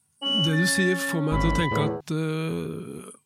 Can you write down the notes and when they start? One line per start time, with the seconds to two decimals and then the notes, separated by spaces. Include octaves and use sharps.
0.22 C#4 F#7
0.52 A6
1.32 G#1 B5
1.71 E2 A2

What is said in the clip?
det du sier får meg til å tenke at uh,